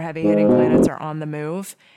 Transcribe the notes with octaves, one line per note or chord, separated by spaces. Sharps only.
G#2
B2
F1